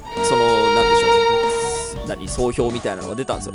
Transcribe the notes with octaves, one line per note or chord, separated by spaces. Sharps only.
A#4 A#5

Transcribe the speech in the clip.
その、なんでしょう、何、総評みたいなのが出たんですよ。